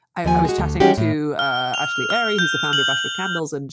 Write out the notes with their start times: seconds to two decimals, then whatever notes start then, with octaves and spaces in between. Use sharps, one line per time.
0.25 D#2 F3 G#5
0.45 G#3 F#4
0.58 D2
0.80 G3 G#3 C#4 D#4 F#4 G4
0.98 A2
1.39 F6
1.74 F7
2.10 F6
2.39 G6
2.73 F#7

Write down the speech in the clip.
I, I was chatting to uh, Ashley Airy, who's the founder of Ashwood Candles, and